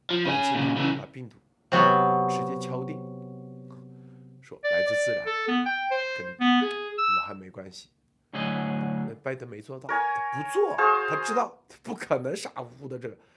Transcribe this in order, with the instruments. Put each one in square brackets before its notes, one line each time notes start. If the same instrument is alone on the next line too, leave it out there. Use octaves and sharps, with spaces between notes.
[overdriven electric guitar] F3
C#3 G#4
A#2 C#3
C#3 E3
[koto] C3 F#3 B3
[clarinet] D5
D5
A4
B3
G5
C5
B3
G#4
E6
[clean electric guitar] D2 A2 D3 F#3 G#4 D#5
[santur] A#4 C#5 G#5
F#4 G#4 C5 F5